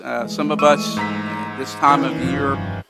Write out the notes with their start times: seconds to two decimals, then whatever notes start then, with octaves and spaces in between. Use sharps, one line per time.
0.18 E3 G#3 A3
0.59 C#6 E6 D#7
0.97 G#2 A#5 B6
1.88 D#3 E3 C#4
2.19 F1 G2 F3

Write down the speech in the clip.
Uh, some of us, uh, this time of year,